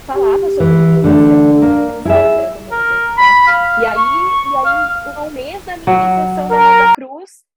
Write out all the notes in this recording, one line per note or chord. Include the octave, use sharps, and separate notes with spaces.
G4
E3
D3 A3 D4
A#3 A#4
E4 G#4 E5
A#4
B5
F5
C#6
F5
F#3
A#4